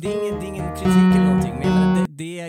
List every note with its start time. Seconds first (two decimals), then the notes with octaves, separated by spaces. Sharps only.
0.05 G#3
0.32 D#2
0.59 D#2
0.85 F#3
1.11 D#2
1.38 D#2
1.64 F#3